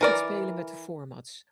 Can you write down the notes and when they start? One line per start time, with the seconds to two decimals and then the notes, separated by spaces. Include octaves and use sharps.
0.01 E3 A#4 D5